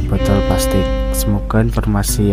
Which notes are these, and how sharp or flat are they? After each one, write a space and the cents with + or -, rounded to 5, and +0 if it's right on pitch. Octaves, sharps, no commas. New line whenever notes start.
C4 +15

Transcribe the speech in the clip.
botol plastik. Semoga informasi